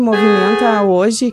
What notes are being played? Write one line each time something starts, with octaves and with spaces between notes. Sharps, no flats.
A3 B3 G#4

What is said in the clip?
movimenta hoje,